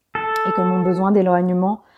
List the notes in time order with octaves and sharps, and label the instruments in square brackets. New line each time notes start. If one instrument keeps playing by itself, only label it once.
[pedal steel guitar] A4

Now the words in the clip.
et que mon besoin d'éloignement